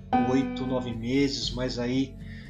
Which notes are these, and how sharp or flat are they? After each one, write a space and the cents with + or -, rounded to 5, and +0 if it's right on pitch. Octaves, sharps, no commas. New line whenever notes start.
B3 +10 G5 -35